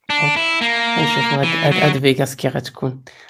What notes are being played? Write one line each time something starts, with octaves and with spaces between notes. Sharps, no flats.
D4
E4
A#3
E3
F#3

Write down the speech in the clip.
okay غنشوفوا هاد هاد هاد فيغاس كي غتكون